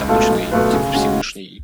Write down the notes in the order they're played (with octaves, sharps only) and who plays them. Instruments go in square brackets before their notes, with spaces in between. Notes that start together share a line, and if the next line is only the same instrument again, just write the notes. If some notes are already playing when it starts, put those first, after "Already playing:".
Already playing: [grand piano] C#2
B2 A3 F4 A4
B1
B2 A3 F4 B4
C#3
G#3 C#4 F#4